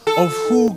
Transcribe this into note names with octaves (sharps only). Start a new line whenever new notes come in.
A4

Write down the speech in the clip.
of who